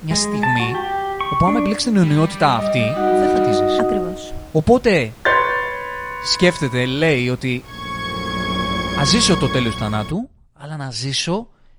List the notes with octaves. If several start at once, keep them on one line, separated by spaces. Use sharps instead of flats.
G#3
A5
F#4
G4
C#6
D4
G3
D#5
D#4 F#4 F#5
B4 C#5 C6 G6 A6
A#1 F#2 A2 C#6 G#6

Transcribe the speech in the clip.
μια στιγμή, όπου άμα επιλέξεις την αιωνιότητα αυτή, δεν θα τη ζήσει. Ακριβώς. Οπότε σκέφτεται, λέει ότι ας ζήσω το τέλο του θανάτου, αλλά να ζήσω